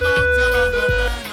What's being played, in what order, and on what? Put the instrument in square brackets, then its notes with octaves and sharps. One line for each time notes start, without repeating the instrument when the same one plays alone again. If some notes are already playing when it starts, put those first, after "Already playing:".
[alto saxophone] B4
B4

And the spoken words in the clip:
mount, you are gonna burn